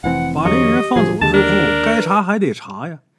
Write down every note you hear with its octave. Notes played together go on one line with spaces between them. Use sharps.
F1 E3 C4 F#5
E2 D3 F#3 G4 C#5 D#5
D2 A2 F3 G#4
D#2 D3 G#3 G4 A5
D4 A#4
B4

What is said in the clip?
把这人放走之后，该查还得查呀。